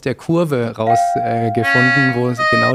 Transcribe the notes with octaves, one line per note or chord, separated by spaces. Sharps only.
F5 G5
C#4
D#5